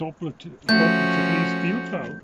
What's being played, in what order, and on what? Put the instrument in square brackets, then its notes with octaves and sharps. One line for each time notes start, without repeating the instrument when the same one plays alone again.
[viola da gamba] F3 C#4 F#4 [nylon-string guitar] A3 [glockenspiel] G6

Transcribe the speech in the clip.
doppelt, doppelt so kleines Bildfeld.